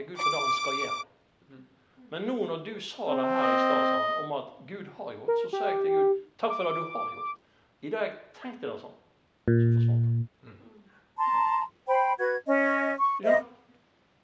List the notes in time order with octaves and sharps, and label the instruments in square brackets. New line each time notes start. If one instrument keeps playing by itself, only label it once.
[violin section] D6
[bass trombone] C4
[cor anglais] D#5
[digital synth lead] A#4
G4
D6
[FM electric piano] A#2
[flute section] A5 A#5 C6
C5 G5 B5
F#4 B4 G#6
C#4 D#5
C#6
C5 D#5 E5